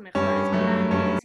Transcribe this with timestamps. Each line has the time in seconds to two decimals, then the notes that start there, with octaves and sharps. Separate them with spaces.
0.15 G2 C#4
0.52 F#3 A3
0.91 G2 C#4